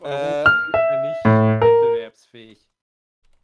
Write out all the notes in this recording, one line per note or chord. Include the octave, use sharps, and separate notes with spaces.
F6
E5
A2
A#4